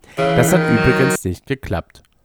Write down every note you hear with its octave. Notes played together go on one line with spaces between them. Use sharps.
C#3 E3
D#3
F#3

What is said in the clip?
Das hat übrigens nicht geklappt.